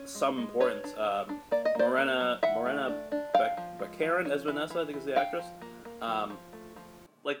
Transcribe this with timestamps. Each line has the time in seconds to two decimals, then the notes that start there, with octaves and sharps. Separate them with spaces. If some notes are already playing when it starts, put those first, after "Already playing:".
Already playing: C#4
0.15 G#3
0.38 G#3
0.60 D4 B4 C#5
0.84 D4
1.07 G3
1.29 D4
1.51 A#3 D5
1.65 D#5
1.75 A#3 C5 D5
1.98 A#3
2.20 F#3
2.43 E3 E5 F#5
2.66 A3
2.88 D4
3.12 D4
3.34 F3 F5 G5
3.57 F3
3.79 G#3
4.02 F3
4.25 C#4
4.48 E3
4.70 E3
4.93 E3
5.16 D4 F5 G5
5.39 F3
5.62 A#3
5.85 A#3
6.07 F3
6.30 F3
6.53 A3
6.76 F3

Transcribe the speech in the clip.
some importance um, morena morena Bac- Baccarin as vanessa i think is the actress um, like